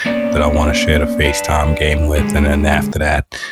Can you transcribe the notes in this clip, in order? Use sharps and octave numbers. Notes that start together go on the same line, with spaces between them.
A#3 B3 C#4 D5
D4 B4
D3 G#3 G4 G#4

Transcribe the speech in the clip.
that I want to share the FaceTime game with. And then after that,